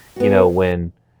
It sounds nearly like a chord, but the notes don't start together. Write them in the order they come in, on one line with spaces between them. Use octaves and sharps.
F#4 B3 G#4